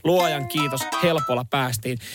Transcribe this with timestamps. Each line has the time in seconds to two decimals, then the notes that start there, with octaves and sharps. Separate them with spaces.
0.20 F4
0.57 E5 B5
0.80 D#4 F#5
0.92 E4 G5 C#6 D#6
1.18 E5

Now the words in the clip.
Luojan kiitos, helpolla päästiin.